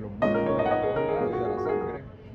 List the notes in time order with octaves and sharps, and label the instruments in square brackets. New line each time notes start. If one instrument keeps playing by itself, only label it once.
[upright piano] A#2 G#3 C#4 D#5
A#4
C#5
D#5
F#5
D#5
G#4
A#4
G#4
A#2 F#3 A#3 G#4
F#4
G#4
F#4
A#4
G#4
G#4